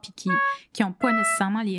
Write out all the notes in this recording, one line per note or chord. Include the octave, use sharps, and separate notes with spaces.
C#5
E5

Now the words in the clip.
puis qui qui ont pas nécessairement les